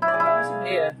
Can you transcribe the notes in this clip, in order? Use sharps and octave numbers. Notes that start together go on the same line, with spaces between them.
E4
D5
G#4
E4
F5